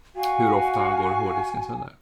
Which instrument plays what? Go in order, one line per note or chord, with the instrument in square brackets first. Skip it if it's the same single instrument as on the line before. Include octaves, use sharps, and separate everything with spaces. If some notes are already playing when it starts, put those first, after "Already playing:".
[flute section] F#4 F5 C#6 [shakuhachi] G#5